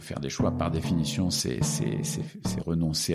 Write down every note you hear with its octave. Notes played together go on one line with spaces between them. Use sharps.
F2 C3 B3
C#3 A3
D3 E3 G3 A3
D1 A2 F#3